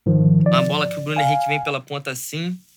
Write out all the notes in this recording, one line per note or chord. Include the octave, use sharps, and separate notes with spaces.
G#2 D#3 F3
D5
F5 G#5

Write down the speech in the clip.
Uma bola que o Bruno Henrique vem pela ponta assim,